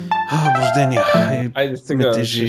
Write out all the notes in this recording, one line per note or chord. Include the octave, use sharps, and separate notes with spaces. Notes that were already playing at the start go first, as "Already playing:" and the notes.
Already playing: G2 F3
A5
G5
E5
F5
D5
D5
A2 F3 A3 E5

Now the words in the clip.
врождения. Айде сега метежи.